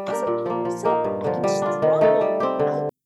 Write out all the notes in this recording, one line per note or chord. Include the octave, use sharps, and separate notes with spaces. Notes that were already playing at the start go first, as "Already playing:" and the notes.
Already playing: G3
D4 G4 A#4
A#2
F3 A#3
F3
A#3 D#4 A#4
G2
D3 F3
G3
D4 F4
D#3
A3 D#4 A4
G3
C4 G4
D3